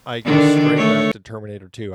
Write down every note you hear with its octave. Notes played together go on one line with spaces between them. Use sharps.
D3 D#3 D4
A3 C#5